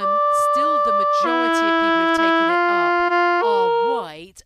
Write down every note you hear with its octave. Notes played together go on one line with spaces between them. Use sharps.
D5
E4
E4
F4
F4
A#4